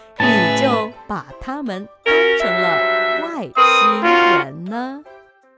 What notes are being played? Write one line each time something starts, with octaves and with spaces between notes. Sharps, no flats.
A2 C#4 G#4 B4 E5 A5
C#4 F#4 A#4
G2 F#3 E5
C4 A#4 B4 D#6
D#3 C#4 F4 F#4